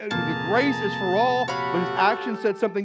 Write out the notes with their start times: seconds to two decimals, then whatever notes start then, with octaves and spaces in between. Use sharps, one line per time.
0.11 F1 A#2 A#3 G#4 A5 A#5
1.48 F#4 G4 A4 C#5 F5 B5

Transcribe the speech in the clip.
uh, the grace is for all, but his actions said something